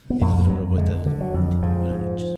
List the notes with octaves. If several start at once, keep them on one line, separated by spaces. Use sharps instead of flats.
B3
F2 A#3
F2 F#3
D3 G#3
D3
F#3
F2
G#2 F3
G#2